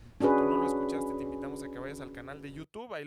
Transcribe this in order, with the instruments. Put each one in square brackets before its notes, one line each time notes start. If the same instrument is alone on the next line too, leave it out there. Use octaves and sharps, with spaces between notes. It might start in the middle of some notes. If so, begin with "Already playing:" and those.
[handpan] C#4 D4 F#4 G#4 B4